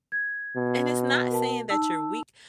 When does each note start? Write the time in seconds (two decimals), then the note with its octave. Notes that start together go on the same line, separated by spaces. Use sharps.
0.12 G#6
0.56 B2
1.31 A#4 A5
1.70 D#4 A5 E6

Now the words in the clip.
And it's not saying that you're weak.